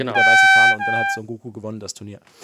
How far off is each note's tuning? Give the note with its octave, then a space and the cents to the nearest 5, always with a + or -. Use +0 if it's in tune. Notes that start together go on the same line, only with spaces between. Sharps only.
G5 -30
G5 +15